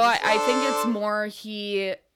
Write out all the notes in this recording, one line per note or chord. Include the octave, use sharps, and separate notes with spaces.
D4 A4 C5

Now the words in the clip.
I, I think it's more he